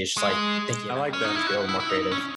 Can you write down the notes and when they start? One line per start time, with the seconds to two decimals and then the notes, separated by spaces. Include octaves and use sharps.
0.18 G#3
1.13 C#4
1.25 D#4
1.35 E4
1.46 F#4
1.69 E4
1.80 E4
1.89 D#4
2.12 C#4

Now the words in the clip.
It's just like thinking. I like how you can that. Just be a little more creative.